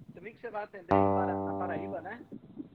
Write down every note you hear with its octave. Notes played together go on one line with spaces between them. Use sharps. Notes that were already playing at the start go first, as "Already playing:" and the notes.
G2